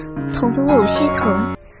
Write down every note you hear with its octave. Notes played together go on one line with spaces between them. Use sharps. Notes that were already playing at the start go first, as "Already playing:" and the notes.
Already playing: D#3
C#3
F#3
F#2 G#5
D#5
F#3 C#5
C#5
F#2 C#5